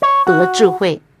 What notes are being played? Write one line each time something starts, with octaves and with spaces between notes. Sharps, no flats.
C#5
F#4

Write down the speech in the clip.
得智慧、